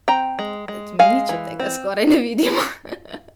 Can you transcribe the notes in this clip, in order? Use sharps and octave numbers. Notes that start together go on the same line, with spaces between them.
C4 G5 A#5
G#3
G#3
G#3 F5 G#5
E3
C4